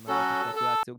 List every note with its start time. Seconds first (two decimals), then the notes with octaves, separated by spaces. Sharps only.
0.08 F#3 C#4 F#4 A4
0.55 A4